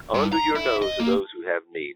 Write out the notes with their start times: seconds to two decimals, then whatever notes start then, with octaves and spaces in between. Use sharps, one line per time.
0.14 G2
0.33 A#5
0.55 E4
0.82 D#5
1.00 A#3